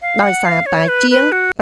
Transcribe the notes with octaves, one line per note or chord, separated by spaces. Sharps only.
F5
F#5
F5
C#5
B4
B4
F#4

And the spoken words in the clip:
ដោយសារតែជាង